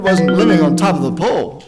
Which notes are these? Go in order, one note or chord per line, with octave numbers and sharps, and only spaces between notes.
F#3
B4
F4
D#4
F3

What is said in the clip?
wasn't living on top of the pole.